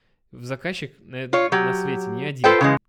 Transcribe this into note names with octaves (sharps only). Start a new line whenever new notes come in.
F4 C#5
F#3 G4
F4 A4 B4 C5 G5
C#3 E3 G#3